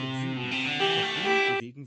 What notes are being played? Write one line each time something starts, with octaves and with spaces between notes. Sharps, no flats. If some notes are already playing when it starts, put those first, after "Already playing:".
Already playing: C3
B2
C3
D3
E3 G4
A3
D4
E4 G4